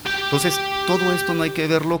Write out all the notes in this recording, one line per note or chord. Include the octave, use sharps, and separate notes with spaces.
G4 G5